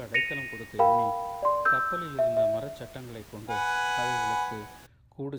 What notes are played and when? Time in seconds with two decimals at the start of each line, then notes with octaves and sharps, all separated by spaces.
0.14 A#6 C#7 D#7 F7
0.79 A#4 F5 G5 B5
1.43 D5 C6
1.65 E6 G6
2.19 E5
2.37 E5
3.49 B4 F#5 G#5